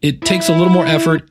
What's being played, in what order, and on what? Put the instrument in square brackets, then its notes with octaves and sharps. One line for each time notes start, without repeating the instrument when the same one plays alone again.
[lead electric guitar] E4 E5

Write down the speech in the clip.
it takes a little more effort,